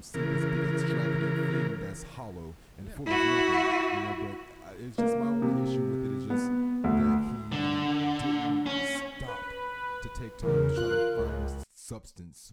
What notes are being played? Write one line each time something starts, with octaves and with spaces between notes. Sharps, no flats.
C#3 E3 A#4
E4 F#4
A#3
C3
B3
D2
D3
C#4
B4
E2 C#3 A#4
F4 F#6
C#2